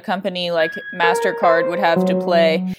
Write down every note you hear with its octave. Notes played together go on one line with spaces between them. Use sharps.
G#6
A#4
C5
F#3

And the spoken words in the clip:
company like MasterCard would have to play